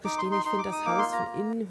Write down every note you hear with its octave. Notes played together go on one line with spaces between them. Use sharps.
D#4 D6
C6
D#4
C6
D#4 C6
D6
D#4
D#6
A#3 D6
C6
F4
A#5
A#3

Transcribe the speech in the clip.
gestehen, ich finde das Haus von innen